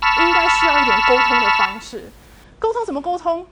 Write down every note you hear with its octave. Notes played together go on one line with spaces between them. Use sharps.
A5 B5 C#6 E6 F6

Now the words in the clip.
应该需要一点沟通的方式。沟通怎么沟通？